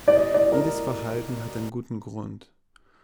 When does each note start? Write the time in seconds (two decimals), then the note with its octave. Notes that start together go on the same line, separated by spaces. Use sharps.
0.08 D5
0.16 D#5
0.34 D5
0.52 A#4